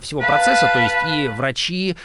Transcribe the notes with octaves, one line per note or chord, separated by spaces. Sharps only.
B4 F5 A5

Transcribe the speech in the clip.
всего процесса, то есть и врачи,